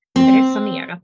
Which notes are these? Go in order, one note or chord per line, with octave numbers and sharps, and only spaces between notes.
C4